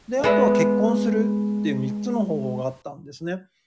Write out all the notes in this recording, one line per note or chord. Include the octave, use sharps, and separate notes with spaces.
G#3 B3 E5